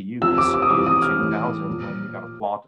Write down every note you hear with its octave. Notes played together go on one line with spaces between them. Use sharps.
C3 F3 E6
D6
D6
D#6
C3 E3 D6
D#6
F6
A2 E3
A#2 F3